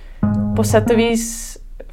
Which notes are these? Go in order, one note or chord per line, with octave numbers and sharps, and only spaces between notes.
G#2 G#3
G#2
G#2
G#2
A#3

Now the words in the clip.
på sätt och vis